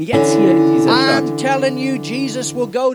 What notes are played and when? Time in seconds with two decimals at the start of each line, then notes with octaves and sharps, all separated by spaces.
0.13 D3 E3 C#4